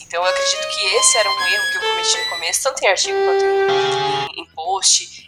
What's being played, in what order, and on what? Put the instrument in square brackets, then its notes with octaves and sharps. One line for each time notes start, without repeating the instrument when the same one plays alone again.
[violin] C#5
D#5
C6
G#6
A4
B6
[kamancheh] G4
[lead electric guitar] G#4 F5